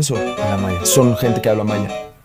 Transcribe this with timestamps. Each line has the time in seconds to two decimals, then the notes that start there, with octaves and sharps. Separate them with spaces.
0.15 B2 C#5
0.26 D5
0.37 G#3 C#4 D#5
0.47 D5
0.58 A#2 D#5
0.69 D5
0.80 F#3 A3
0.91 C5
1.02 A#2 D#5
1.23 F#3 A3
1.45 D3
1.67 G3 C4 D#4
1.88 D3 D#5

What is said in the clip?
eso, a la maya. son gente que habla maya.